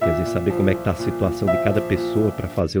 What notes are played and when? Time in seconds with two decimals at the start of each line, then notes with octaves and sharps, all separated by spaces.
0.01 A#2 E5
0.26 A#2
0.50 F3
0.75 F3
0.99 A#2
1.23 A#2
1.47 F3 E5
1.72 F3
1.96 A#2
2.20 A#2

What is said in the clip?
quer dizer, saber como é que está a situação de cada pessoa para fazer